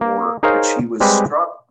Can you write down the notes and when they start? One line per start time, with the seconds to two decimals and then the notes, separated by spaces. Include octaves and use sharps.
0.01 A#3
0.43 D#4 G#4 A#4 C5 C#5 F5
1.00 G3 G#3 C4 G4 B4